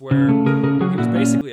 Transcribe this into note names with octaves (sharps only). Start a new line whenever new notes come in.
C#3
A3
C#3 G#4 A#4
C#3 G#4 A#4
F#3 F#4 G#4
A#2 E4 F#4
C#4 F4